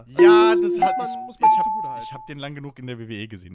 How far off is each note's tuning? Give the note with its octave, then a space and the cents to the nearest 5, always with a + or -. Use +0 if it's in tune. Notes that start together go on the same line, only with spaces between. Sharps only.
F4 +5
F#5 +25
A5 -20